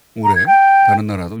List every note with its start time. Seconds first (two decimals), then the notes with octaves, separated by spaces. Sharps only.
0.24 A#5
0.35 G#6
0.47 G5